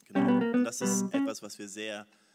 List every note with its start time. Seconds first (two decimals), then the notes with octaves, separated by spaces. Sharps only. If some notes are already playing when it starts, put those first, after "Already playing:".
0.15 B2 G3 C#4
0.28 B3
0.41 A#3
0.54 B3
0.81 B2 G3 B3
1.14 C#4